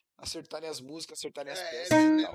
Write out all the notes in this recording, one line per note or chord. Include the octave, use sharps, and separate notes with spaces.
D#4